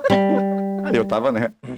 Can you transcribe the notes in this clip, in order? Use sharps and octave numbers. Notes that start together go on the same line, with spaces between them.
G3